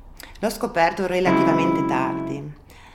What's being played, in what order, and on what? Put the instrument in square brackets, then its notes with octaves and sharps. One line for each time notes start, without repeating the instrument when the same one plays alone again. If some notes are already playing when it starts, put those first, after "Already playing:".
[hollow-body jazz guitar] C#3 F#3 G#3 C4 E4